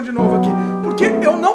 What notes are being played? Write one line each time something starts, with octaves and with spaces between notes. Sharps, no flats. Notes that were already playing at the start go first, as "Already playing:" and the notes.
F#3 B3 D#4
G3 G4
G#4
A3 B3 C#4 E4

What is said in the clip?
de novo aqui. Porque eu não